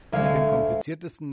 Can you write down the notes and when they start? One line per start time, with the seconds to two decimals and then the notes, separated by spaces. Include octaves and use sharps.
0.12 D2 D3 G#3 F5 G#5